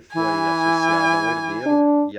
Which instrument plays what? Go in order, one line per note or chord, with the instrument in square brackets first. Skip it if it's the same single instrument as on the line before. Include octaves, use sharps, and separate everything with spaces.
[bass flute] E3 [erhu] G#5
[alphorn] D4